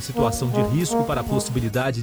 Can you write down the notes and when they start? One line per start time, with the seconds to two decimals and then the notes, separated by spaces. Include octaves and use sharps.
0.16 A#3
0.54 G#3
0.90 A#3
1.28 G#3